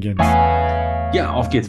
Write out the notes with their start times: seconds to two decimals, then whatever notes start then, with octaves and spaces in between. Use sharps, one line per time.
0.19 E2 A3 B3 C#5 F5 G#5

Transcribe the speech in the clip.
Jens. Ja, auf geht's.